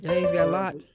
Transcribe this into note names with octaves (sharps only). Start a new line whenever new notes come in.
C5
D5
D5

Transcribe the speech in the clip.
Yeah, he's got so, a lot